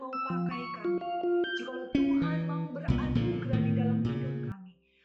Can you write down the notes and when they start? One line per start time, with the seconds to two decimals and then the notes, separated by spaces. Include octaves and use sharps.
0.13 E6
0.30 F3
0.51 C#6
0.85 F4
1.01 F5
1.23 F4
1.44 G6
1.95 C#4
2.22 E3
2.88 C2 A#2 B3
3.15 A#2 D3 F3
3.53 A2 D#3
4.05 A#2 C#3